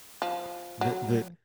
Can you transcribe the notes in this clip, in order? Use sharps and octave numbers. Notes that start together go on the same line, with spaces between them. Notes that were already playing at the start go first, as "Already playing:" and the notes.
F3
F#3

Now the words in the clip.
ו- ו-